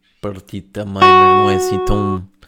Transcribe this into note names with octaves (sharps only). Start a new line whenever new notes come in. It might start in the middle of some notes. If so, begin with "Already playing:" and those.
F#4